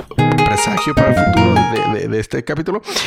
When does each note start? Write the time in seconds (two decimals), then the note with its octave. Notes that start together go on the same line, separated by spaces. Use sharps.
0.18 B2 D#3 G#4
0.38 G#4
0.58 A#4
0.77 D#6
0.97 A#2 C#3 D#4
1.07 G#2 B2
1.16 F#2 F5
1.26 F2 G#2
1.36 F#2 A#2 A#4
1.56 G#5
1.76 G#4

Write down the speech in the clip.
presagio para el futuro de, de- de este capítulo.